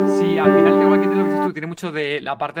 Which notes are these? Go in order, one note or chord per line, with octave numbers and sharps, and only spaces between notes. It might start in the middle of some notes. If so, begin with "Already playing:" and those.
Already playing: G3 D4
G3 D4
E4
D4